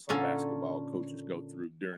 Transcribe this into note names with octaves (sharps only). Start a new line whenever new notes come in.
A#2 D3 C#4 A4 F5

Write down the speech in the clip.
some basketball coaches go through during.